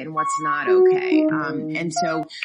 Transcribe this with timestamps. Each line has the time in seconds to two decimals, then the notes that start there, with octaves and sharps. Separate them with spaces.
0.17 C#6
0.67 F#4
1.11 D#4
1.31 D#3
1.96 F5